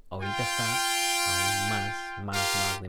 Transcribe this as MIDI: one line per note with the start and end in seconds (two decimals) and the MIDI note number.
0.22 2.21 65
0.22 2.21 79
2.34 2.75 65
2.34 2.75 67
2.34 2.75 70
2.34 2.75 77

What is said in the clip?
ahorita está aún más, más, más de